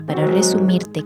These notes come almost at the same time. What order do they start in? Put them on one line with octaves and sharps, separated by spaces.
C4 F#4 A#4 F#3 G#3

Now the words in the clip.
para resumirte